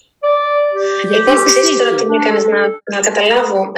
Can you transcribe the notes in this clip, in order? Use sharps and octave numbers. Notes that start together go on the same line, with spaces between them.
D5
G4
D4
A4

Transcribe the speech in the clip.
Γιατί λοιπόν, ξέρεις τώρα τι με έκανες να, να καταλάβω.